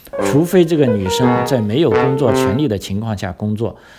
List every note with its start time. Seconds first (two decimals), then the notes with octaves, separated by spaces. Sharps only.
0.13 C#5
0.19 G2 C5
0.88 B4
1.06 A#4
1.22 B2 G#4
1.91 B2 A4
2.26 C3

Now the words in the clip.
除非这个女生在没有工作权利的情况下工作，